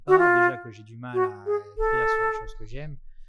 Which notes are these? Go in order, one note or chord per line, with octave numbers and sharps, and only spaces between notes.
F#4
F4
F#4
G#4
A4